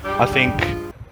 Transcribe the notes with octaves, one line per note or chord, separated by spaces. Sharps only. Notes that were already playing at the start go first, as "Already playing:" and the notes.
G2 F3 G3 G#3 D4 G4
G3 G4
F3 F4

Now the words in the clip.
I think